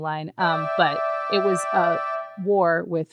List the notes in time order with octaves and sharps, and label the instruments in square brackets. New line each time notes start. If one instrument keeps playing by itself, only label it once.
[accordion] D5 E5 G5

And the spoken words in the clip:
line. Um, but it was a war with